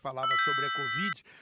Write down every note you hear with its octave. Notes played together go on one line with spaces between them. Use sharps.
E6
B6
G6